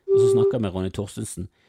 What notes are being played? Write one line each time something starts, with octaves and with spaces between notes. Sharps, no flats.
G4